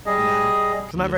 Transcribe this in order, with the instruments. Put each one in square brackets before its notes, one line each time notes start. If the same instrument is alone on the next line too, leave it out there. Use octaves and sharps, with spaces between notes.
[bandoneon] G3 G#4 D#5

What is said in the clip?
you know. Because I'm not Yeah.